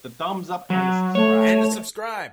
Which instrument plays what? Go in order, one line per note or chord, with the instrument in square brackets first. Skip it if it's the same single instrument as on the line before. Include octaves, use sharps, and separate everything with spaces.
[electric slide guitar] F#3
[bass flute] A3 [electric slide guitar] C#5